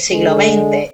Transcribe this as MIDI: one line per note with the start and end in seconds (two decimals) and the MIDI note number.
0.11 0.78 50
0.11 0.78 56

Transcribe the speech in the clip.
siglo XX?